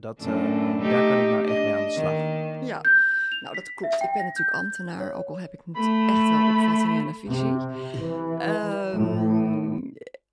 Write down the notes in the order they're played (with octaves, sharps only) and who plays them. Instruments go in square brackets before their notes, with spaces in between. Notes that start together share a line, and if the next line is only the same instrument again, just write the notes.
[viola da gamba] F#2 A2 D4
A3 D#4 G4
D4 D#5
D#3 A#3
[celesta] G6
G6
F7
B6
E5
G5
A#6
G6
C#5
[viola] A3 [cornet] B5
[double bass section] C3
E3
A2